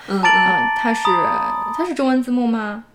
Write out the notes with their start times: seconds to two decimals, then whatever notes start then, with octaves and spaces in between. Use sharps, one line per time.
0.23 A5 A#5 D6 A6 D7 F#7
1.05 A#5 B5 D#6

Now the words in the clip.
嗯嗯，他是他是中文字幕吗？